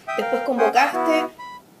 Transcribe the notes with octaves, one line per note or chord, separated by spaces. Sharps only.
E5 G5 D#6
A#4 F5 G5
C#4 G#4 C5 F#5 G5 D#6
F5 G5 A5 A#5 D#6 E6
B3 E4 F#4
B5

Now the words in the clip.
después convocaste